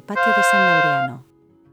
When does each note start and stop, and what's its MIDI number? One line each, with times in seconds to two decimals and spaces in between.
0.17 1.00 72
0.17 1.05 77